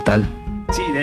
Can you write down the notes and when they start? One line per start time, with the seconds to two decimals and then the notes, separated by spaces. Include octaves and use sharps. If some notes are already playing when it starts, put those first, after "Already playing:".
Already playing: G#4 G#5
0.09 C4
0.24 A#3
0.47 G#3
0.69 G3 A#4 A#5